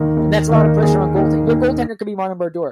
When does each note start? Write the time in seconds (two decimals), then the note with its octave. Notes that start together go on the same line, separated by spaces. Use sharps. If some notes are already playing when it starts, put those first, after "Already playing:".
Already playing: D#2 D#3 A#3 D#4
0.17 D#2
0.49 D#3 A#3 D#4
0.82 D#2 G#4
1.15 D#3 A#3 D#4
1.47 D#2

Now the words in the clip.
And that's a lot of pressure on goaltending. Your goaltender could be Martin Brodeur.